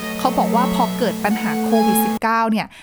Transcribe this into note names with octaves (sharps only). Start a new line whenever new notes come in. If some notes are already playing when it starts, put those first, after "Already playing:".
Already playing: B2 F#3 A3 D#5
E5
B2 A3 F#5
G#5